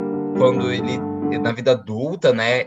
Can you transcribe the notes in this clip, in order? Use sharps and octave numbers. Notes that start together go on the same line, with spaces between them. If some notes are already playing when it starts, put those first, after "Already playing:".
Already playing: D3 G3 A#3
D3
G3 A#3
G2
D3 A3
G2
D3 A3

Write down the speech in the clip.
quando ele. Na vida adulta, né?